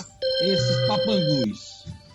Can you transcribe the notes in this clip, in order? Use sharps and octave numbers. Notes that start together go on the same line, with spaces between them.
C5
B2